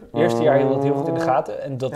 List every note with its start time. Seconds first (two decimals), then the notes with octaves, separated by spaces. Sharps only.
0.14 A#2
0.44 C3
0.73 C#3
1.03 E3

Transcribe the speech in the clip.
Het eerste jaar hield dat heel goed in de gaten en dat Ja.